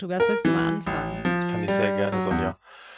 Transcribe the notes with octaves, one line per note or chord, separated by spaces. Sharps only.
A#4
E3
A1
F3
G3
F#3
E2